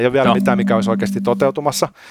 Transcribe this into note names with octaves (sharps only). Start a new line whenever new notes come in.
G3 B3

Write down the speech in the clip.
ei ole vielä Joo. mitään, mikä olisi oikeasti toteutumassa,